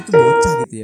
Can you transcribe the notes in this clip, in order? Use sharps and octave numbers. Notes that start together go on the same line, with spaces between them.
A#4